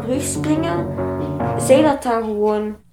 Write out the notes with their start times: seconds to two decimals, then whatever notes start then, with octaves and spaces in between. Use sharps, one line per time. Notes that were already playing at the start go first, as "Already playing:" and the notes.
Already playing: F#1
0.13 F#2
0.35 D3
0.56 F#2
0.77 F#1
0.98 F#2
1.19 D3
1.40 F#1 A#2 A#3
1.62 F#1